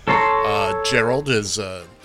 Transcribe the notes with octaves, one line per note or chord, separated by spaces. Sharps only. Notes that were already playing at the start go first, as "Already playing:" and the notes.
A4 C#5 A#5 C6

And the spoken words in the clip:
Uh, Gerald is uh,